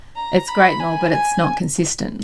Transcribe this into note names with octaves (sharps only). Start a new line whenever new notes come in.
A#5
B5
G#5
G#5